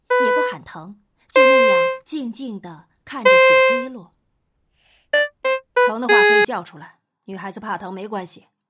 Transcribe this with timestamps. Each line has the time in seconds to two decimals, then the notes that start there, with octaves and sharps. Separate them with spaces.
0.10 B4
1.36 C5
3.26 C5
5.13 D5
5.45 C5
5.77 B4
6.09 G#4